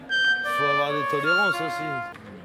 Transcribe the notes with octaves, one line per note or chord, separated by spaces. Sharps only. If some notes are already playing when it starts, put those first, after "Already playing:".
G6
D5
C#5
F6
F4